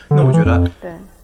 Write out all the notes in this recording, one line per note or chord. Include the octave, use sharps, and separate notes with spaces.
D3
C3
E3
F2